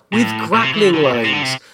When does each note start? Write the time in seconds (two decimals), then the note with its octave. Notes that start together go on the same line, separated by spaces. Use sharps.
0.13 A#2
0.23 A2
0.54 A#2
0.63 C3
0.74 E3
0.83 D3
0.94 D3
1.03 C3
1.14 A#2
1.24 C3
1.33 D3
1.42 C3